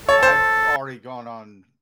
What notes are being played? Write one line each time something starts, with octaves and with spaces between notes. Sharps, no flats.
A4 C#5
C5